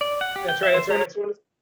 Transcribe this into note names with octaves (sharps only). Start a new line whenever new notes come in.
D5
F#5
G4
G5
E5
C5
A#5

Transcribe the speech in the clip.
That's right. That's one. Of,